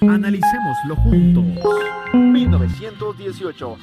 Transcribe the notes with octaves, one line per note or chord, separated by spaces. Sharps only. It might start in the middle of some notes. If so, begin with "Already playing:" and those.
G#3
G#5
A1
F3
G#4
B3
F2